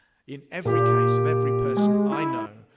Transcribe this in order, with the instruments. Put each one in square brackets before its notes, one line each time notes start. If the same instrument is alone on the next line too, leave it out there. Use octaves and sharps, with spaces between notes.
[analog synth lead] A#2 [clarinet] G4
[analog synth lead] G#3
E4